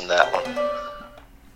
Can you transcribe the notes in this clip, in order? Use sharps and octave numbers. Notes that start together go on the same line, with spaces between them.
G4
C5
B3
D5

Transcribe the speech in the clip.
in that one.